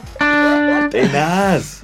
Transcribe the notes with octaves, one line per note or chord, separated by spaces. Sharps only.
D4